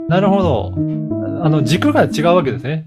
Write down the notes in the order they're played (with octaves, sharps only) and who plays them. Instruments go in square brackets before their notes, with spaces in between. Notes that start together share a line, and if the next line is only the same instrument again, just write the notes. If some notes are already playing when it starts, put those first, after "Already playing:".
Already playing: [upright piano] E4
[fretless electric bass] D#3
A3
F#2
F#2
[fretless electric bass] D#3 [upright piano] D#4
[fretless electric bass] A3
[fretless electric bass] G#2 [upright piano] E4
[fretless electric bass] C#4
[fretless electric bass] D#3 [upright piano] D#4
[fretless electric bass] A3
G#2
C#4
A3
C#4
B2